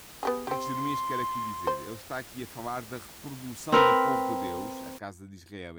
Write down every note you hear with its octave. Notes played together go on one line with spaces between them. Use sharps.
B3 G4 G#4
C4 G4 C6
C5
C4 A#4 B4